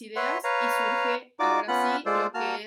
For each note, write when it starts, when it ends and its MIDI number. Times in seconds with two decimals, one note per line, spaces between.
0.16 0.38 71
0.16 0.38 73
0.16 0.38 76
0.16 0.38 78
0.16 0.38 84
0.44 1.15 71
0.44 1.15 73
0.44 1.15 77
0.44 1.15 82
1.39 1.60 63
1.39 1.60 65
1.39 1.60 66
1.39 1.60 74
1.39 1.60 86
1.68 1.96 59
1.68 1.96 61
1.68 1.96 65
1.68 1.96 78
1.68 1.96 83
1.68 1.96 90
2.06 2.27 56
2.06 2.27 65
2.06 2.27 69
2.06 2.27 72
2.06 2.27 74
2.34 2.55 58
2.34 2.55 66
2.34 2.55 81
2.34 2.55 89